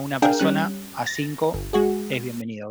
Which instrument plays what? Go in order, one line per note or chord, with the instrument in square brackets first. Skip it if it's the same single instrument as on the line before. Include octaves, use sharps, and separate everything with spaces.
[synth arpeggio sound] D4 G#4 A#4 F5 G5
G3 C#4 F#6
A6 A#6
G1
G#3 F#4 G#4